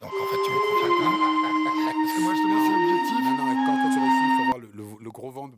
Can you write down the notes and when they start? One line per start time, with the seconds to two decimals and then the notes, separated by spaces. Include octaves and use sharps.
0.11 G4 C6
0.33 G4
0.54 G#4
0.76 F4
0.98 D#4
1.83 A#5
2.69 F4
2.91 D4
2.99 C4
3.28 C4
3.56 G#5
3.99 A#5